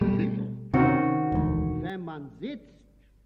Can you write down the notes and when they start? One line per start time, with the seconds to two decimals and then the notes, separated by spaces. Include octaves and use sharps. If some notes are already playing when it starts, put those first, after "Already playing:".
0.01 B2 G3 A3
0.74 C3 D#3 C4 C#4 F#4
1.32 E1 D2